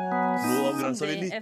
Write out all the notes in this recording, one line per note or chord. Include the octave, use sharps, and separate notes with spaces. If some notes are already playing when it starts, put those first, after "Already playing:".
Already playing: F#3 G#5
B3
D#4